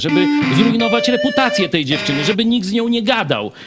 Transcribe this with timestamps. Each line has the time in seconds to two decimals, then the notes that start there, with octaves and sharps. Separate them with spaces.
0.09 D4
0.42 E3 C4
0.80 D5
1.92 G3 D#5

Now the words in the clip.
Żeby zrujnować reputację tej dziewczyny, żeby nikt z nią nie gadał.